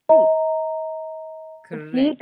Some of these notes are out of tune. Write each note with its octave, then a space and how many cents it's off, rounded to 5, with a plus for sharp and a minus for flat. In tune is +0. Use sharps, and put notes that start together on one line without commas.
D#5 +40 A#5 -10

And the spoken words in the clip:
sleep Sleep